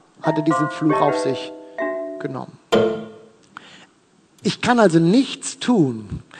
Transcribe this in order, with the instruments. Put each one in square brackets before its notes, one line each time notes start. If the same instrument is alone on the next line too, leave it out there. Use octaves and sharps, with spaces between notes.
[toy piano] D#4 E4 E5
C5 F5 C6 D6
G4 C#5 D#5 E5 A5 E6
D#4 B4 E5 F#5
D4 F#4 E5
[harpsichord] A2 D#3 F4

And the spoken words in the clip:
hat er diesen Fluch auf sich genommen. Ich kann also nichts tun.